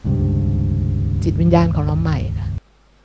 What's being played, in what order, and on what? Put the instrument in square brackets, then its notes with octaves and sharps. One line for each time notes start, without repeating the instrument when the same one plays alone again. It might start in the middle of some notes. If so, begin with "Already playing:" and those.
[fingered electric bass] D#1 C#2 G2 C3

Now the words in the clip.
จิตวิญญาณของเราใหม่ค่ะ